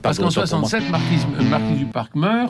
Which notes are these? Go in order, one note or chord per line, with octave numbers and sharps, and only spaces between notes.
C#3
B2 E3
A2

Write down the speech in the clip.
Parce pardon, qu'en pour moi. 67, Marquise, euh, Marquise du Parc meurt.